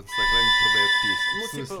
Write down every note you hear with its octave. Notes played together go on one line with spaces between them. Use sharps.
B5 A6